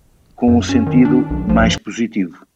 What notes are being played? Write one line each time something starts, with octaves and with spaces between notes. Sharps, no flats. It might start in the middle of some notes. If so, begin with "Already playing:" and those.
F#2
C#4
D#3
D4
B1
F3
G2